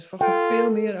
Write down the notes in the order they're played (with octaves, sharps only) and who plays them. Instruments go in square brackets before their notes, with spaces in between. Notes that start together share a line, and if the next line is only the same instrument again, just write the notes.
[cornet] F4 [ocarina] A4 [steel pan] G5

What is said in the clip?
is vast nog veel meer